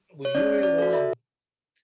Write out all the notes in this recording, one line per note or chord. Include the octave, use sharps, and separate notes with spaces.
C#5
C#4 D5
D5
F#4 A4
E5